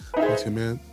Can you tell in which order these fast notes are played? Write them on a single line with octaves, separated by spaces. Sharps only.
B4 D#4 E5 G#4 C5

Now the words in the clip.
我前面